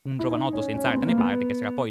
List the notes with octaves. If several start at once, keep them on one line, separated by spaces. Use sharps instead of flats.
E4
D#4
C#4
C#4
C4
B3
A#3
B3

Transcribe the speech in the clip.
un giovanotto senza arte né parte che sarà poi